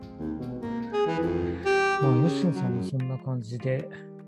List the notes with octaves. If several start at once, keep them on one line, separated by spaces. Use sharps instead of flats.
D#2
B2
A#3
G#4
E3
F2
G4
D#3
C#3
F#3
F#2